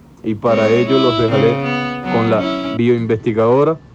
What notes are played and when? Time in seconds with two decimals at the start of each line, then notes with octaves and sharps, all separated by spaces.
0.46 G#3 C4 C#5
0.86 E4
1.30 C#3 C4
1.62 B3
2.04 F#3 B3
2.37 C#4 E4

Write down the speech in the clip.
y para ello los dejaré con la bioinvestigadora